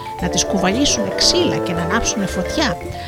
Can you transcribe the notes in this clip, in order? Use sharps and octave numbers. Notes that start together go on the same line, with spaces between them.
D2 D3 D5
D3
E3
D2 D3
C2 C3
B2
A2
G2 B4
A2 A4 B4
G2
G2
D5
C5
F2
A2